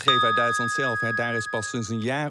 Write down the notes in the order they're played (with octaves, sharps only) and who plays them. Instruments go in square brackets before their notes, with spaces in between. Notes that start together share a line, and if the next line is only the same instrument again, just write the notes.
[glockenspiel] D#6 [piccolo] G#6